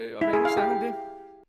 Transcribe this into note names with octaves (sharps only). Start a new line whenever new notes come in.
E4
G#4
F5
G4